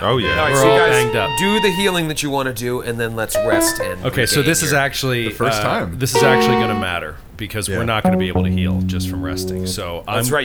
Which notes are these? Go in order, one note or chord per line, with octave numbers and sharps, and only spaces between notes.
C5
A4
A#5
D#5
E4
A6
C5
G6
A3 F#4 G4 A#4 A#5
F#3
F#2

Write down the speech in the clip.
Oh, yeah. All right, We're so you all guys banged up. do the healing that you want to do, and then let's rest and. Okay, so regain this is actually The first uh, time. This is actually going to matter because Yeah. we're not going to be able to heal just from resting. So That's I'm, right.